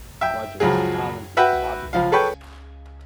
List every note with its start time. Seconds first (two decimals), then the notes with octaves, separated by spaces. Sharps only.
0.21 E5 G5
0.60 C#2 F3 F#3 G#4
1.37 F#4 B4 E5 F#5 G5
1.93 C#2 F3 F5
2.12 G#4 A4 B4 C#5 G5